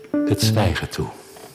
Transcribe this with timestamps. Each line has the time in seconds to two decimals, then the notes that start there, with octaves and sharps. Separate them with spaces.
0.14 D4
0.42 A2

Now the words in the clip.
het zwijgen toe.